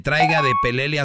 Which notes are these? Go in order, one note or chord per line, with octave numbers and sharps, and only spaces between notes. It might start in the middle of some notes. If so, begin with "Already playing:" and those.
F#5
G#5
C#6